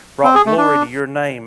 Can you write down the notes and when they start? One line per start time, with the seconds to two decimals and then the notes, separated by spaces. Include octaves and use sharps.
0.24 C4
0.35 G#4
0.46 A3
0.58 D4